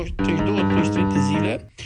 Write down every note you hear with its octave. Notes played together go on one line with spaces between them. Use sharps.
G2
G#2
G2
G2
G#2
G2
G2
G#2